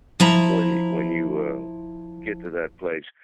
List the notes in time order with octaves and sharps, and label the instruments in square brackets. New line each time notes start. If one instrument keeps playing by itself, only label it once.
[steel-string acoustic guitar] F3 E4 A#5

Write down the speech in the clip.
when you when you uh, get to that place.